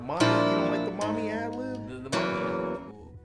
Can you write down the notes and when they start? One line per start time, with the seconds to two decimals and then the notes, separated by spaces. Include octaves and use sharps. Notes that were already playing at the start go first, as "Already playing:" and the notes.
0.20 A#2 F3 A#3 D4 E4 F#4
1.01 G#2
2.12 E2 C#3 E3 F#3 A#3